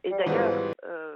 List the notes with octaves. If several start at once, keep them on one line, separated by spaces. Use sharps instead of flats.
G3
F#3
G#2 E3 F3 G3 B3